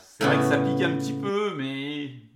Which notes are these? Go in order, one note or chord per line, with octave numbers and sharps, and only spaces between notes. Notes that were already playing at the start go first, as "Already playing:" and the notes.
A2 C#3 B3